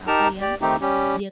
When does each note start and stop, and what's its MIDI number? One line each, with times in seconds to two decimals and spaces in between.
0.07 0.28 63
0.07 0.28 67
0.07 0.28 70
0.07 0.28 81
0.07 0.28 82
0.41 0.55 67
0.41 0.55 74
0.62 0.76 51
0.62 0.76 57
0.62 0.76 60
0.62 0.76 63
0.62 0.76 67
0.81 1.16 55
0.81 1.16 61
0.81 1.16 67